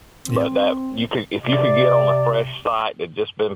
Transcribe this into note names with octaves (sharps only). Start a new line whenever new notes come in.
C4
C3 D5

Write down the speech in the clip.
Yeah. But that you could, if you could get on a fresh site that just been